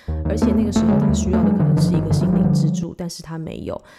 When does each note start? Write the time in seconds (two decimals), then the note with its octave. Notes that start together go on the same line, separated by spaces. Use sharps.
0.08 D#2
0.25 D#2
0.42 D#2 A3 B3
0.59 F1
0.75 F1 A3
0.88 D3 G#3
1.01 G3 A3
1.09 D#2
1.26 D#2
1.33 A3
1.43 F#2 F#3 G#3
1.59 D3 E3 F#3
1.76 G1 D#3 F3
1.93 G1 D#3
2.10 F#2 D3 E3
2.21 E3 F#3
2.27 G1
2.32 F3 G3
2.44 D3